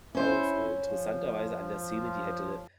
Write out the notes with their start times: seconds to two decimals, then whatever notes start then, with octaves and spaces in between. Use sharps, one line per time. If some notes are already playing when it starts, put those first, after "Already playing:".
0.15 C#4 E4 C5
0.85 F3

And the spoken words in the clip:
aus. Äh, interessanterweise an der Szene, die hätte